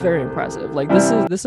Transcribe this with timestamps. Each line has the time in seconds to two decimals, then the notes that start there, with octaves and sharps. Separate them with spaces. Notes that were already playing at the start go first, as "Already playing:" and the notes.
Already playing: C2 C3 A3
0.89 C3 E3 G3 E4